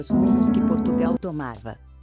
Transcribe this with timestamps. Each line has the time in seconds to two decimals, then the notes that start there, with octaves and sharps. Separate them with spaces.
0.10 F#1 E2 B2 F#3 G#3
0.23 A3
0.35 A3
0.47 C#4
0.60 A3
0.85 B3